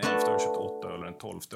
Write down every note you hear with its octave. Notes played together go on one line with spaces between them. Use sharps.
A3 D4 F#4 B4 A5